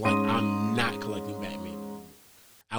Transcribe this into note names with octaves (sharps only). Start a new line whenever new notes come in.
G#2 C#4 C6 D#6 A#6 D#7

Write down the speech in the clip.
like, I'm not collecting Batman anymore. I